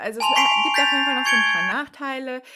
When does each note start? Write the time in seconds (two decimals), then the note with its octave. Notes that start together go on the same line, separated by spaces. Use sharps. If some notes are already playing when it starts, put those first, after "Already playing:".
0.20 G#5 A5 C6 F7
0.35 G#5 C#6 B6 C7 D7 F7
0.74 G6 A6 B6 C7 F7
1.25 C#6 G#6 C#7 D7 G7